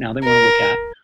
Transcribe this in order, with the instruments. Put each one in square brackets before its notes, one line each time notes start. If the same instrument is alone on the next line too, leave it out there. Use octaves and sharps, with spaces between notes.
[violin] A#4